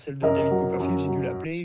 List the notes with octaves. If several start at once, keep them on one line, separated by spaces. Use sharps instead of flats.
F#2 A#4 D#5
F#3
F#2
F#3